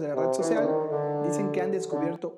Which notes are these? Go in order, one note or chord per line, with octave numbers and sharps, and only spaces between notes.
C3
E3
D3
D#3
D3
D3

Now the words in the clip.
de la red social dicen que han descubierto